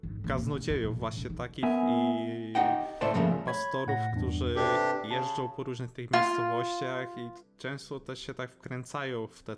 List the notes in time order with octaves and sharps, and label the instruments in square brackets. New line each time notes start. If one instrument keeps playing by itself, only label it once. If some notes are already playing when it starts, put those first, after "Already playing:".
[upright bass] G#1
A#1
A#2
D3
E4
A#2
A2
C#2
D#3
[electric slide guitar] B3 A#4 E5 G#5
[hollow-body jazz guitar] D#4 G4 D#5 F#5 G5
C#2 A2 A3 C5 D5 A5
G2 C#3 F3 A3 A#3
[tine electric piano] C#5 B5 G#6
A2 F#5 A#6
E2 G2
[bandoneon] C3 D4 G4 [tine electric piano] A4 B4
[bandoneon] C#3 [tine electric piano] A5
[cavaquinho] F4